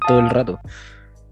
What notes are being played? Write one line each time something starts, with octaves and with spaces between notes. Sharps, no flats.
F5 A5 D#6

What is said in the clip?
todo el rato.